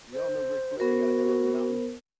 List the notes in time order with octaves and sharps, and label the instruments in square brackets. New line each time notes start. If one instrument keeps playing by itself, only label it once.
[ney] C5
[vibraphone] B3 A#4 C5 [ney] F#4